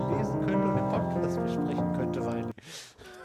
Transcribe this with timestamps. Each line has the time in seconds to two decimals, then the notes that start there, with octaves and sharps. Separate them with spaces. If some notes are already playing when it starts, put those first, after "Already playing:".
Already playing: C#2 C3 D#3 G3
0.12 C#2
0.33 D#3
0.54 G3
0.74 C3
0.95 F2
1.15 F3
1.37 A#3
1.58 D3
1.78 F2
1.99 F3
2.20 A#3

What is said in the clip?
lesen ne? könnte und im Podcast besprechen könnte, Weini?